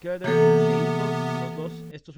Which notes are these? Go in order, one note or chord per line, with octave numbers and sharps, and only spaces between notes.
C3 E3 A#3 B3 A4